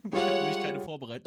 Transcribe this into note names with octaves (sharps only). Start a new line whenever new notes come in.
G3 G#3 F4 C#5 F#5